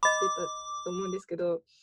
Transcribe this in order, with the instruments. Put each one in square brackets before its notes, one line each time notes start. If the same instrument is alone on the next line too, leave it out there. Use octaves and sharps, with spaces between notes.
[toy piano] D#5 B5 [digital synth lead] D6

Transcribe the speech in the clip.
てたと思うんですけど